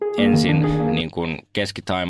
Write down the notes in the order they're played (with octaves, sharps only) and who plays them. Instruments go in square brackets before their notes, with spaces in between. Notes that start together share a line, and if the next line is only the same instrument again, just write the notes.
[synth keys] G#4
A#3
D#3
D4
G#4
A#3